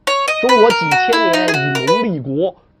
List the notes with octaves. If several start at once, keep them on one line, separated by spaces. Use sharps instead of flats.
C#5
D#5
B4
A#4
F#4
E4
D#4
G#4
F#4
A#4
B4